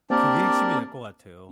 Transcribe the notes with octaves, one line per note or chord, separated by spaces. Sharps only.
A#3 C4 D4 G4 A#4 D5